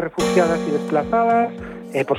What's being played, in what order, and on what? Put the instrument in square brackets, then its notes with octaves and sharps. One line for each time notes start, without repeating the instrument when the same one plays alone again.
[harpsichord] F#3 A#3 C4 C#4 F#4 D5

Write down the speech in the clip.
refugiadas y desplazadas, eh, por